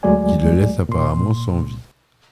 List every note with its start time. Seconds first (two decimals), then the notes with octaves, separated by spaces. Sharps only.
0.03 D2 F#3 G#3 A3 D5 G#5
0.89 A#2 C6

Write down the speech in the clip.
qui le laisse apparemment sans vie.